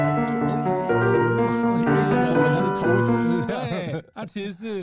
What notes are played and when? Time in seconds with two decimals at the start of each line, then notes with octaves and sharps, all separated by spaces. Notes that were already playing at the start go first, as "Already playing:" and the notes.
Already playing: D3 E5
0.17 A#3
0.41 D3
0.65 F#3
0.89 A#2 A#4
1.01 G4
1.14 A#2 A#4
1.38 A#3
1.63 A#3
1.86 D3 G4
2.11 B3
2.35 D3 B4
2.60 G3
2.84 A#2 B4
3.08 A#3